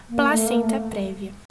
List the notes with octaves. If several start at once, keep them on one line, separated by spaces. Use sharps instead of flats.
A#3
A3
A#3
A3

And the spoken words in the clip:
placenta prévia.